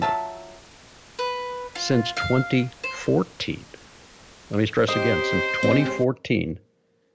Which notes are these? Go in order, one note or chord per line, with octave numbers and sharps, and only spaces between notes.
F#3 F4 E5 A5
B4
F4
F5
C5
C4 C#4 G4 A#4 C5 D#5
G#3 C4 C#4 G4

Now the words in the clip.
me. Since 2014, let me stress again, since 2014,